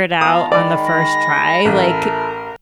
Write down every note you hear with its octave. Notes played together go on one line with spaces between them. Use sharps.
B3 F4 F5 A5 A#5 D#6
D#3 G#3 D5 B5
A#6
A1 E4 A4 A#4 B5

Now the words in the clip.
it out on the first try like